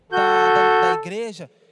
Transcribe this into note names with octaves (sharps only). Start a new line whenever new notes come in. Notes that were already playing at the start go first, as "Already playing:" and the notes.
F#4 A4 G6